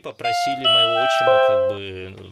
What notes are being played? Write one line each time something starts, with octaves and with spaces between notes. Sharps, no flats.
F5
E5 F#7
G5
C5